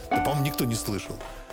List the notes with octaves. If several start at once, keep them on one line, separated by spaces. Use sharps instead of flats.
D4 F#5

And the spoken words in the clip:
Да, по-моему, никто не слышал.